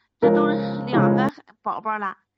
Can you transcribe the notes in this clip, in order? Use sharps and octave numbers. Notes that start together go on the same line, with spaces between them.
C#2 C#3 F3 G#3 A#4
C#2 C#3 F3 G#3